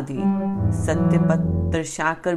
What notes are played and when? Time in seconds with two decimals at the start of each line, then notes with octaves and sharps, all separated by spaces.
0.15 G3
0.53 E2 G#2
0.90 E3 F#3
1.36 F1